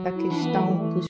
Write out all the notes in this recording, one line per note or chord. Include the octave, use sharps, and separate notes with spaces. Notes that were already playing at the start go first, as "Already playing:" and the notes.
Already playing: F#3
E4
E3 D4
B3
A3
G3
A3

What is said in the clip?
da questão dos